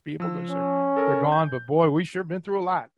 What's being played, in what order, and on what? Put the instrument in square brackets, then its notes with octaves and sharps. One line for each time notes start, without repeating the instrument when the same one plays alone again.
[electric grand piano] F3 E6
[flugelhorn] C#4
[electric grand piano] A4 A#4 G#5
G6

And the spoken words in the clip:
people because they're they're gone. But boy, we sure been through a lot.